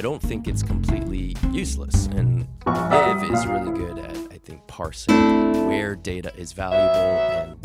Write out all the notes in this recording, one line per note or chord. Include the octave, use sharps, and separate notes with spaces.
A#3
G#1
F1
E4
F1
C4
C#2
G2
B2
A#1 B3 C#6
D5 E5 F#5 A#5 D#6 B6
G3
A#2 F5
E4
A3 C4 D4 E4
F#3 B3 E5